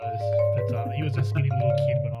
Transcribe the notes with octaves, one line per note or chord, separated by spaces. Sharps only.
G#2 F5
G#2 D5
D5
G#2 C#5
G#2 B4
G#2 F5
G#2
G#2
G#2
C#3 F5
D5
C#3 C#5
D5
F#2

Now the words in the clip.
those. But um, he was a skinny little kid when I